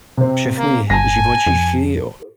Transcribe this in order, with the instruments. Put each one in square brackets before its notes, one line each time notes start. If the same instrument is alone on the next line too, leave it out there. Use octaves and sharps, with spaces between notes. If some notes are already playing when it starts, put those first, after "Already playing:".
[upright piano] C3 C4
[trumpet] A#3
[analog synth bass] G1 [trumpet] G#5 [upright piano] A5 A#6
[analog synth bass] F2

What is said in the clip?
všechny živočichy